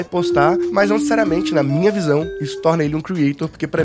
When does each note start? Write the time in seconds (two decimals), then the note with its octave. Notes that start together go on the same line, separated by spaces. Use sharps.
0.17 F4
0.81 D4
1.22 D#4
1.69 E5
2.22 G4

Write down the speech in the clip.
e postar, mas não necessariamente, na minha visão, isso torna ele um creator, porque pra